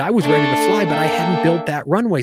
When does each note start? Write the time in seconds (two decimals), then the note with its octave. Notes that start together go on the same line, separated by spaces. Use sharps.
0.21 A3 D4 A4
0.87 A#3 D4 A4 E5 G5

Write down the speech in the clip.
I was ready to fly, but I hadn't built that runway.